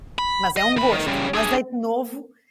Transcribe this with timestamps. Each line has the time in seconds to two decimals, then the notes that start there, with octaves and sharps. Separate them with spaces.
0.19 B5
0.57 D#5
0.77 D#3 B5
0.92 D#3
1.07 C#3 G3
1.34 D4 G#4